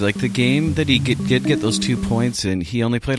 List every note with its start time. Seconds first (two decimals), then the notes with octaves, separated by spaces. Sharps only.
0.16 G3
0.41 G3
0.67 F2
0.93 C#3
1.20 G3
1.45 D#4
1.71 G3
1.97 G3